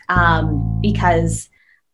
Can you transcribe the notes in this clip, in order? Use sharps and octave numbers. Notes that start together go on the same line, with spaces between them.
A1